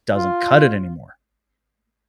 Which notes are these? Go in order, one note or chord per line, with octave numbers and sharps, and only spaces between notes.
F4